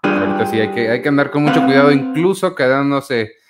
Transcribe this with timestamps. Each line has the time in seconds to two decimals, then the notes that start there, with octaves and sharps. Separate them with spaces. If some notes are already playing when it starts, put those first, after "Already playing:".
0.04 G3 D4 F4 G4 G#4 B4
1.47 C4 B4 F5 F#5